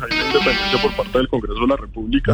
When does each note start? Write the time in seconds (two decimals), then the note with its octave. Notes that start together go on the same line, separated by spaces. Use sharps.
0.11 D#4
0.21 A4
0.31 F#4
0.41 G3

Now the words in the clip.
hay una independencia por parte del Congreso de la República.